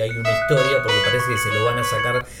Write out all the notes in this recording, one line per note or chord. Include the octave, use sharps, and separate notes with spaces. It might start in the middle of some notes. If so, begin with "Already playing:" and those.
F#6 C#7
E5 D#6
F#6 C#7
C#5 D#6
F#6 C#7
B4 C#6
G#6 C#7 F#7
C#6
G#6 C#7 F#7
C#5 C#6
G#6 C#7 F#7
B4 C#6
G#6 C#7 F#7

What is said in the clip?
hay una historia, porque parece que se lo van a sacar